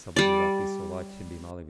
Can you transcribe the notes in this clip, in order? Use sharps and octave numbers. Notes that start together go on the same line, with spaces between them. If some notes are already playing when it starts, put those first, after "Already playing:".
G3 D5